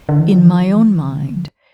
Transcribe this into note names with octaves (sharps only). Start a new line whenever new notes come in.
D3
E3
F3
E3
F3
E3
F3
D3